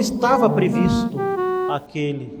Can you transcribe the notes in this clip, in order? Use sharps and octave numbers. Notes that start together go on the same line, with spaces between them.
B4
D3
A#3
G4
F#4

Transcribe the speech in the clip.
estava previsto aquele